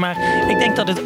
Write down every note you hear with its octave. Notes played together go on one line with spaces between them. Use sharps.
B1 F2 A5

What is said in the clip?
Maar ik denk dat het...